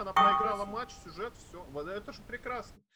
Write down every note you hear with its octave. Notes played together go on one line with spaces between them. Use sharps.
G5 C#6 D#6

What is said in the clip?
Она проиграла матч, сюжет, все. Вот это же прекрасно.